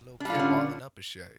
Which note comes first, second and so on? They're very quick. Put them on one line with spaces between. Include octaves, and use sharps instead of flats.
D4 G3 F4 D3 C#4